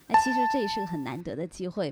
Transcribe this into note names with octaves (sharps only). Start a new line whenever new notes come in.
A5